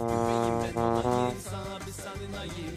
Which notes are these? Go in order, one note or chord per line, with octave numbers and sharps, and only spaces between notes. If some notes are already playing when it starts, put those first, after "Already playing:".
Already playing: A#2
A#2
B2